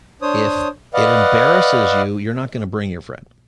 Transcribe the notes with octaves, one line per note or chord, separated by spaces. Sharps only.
D4 C5 C#5 D#6
B4 D5 D#5 F5 F#5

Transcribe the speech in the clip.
if it embarrasses you, you're not going to bring your friend.